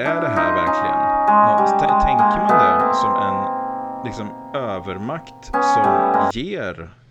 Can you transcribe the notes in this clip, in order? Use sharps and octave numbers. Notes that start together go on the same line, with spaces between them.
D4 E4
D#4 F4
C#4 D#4
G#3
G3
G#3
G#3 A#3
A3 B3
A#3 C4
B3 C#4
G3 A3
G#3 A#3